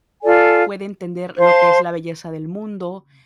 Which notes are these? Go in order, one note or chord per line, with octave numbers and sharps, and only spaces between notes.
F4 A4 D5 G#5
C5 F5 A5 C6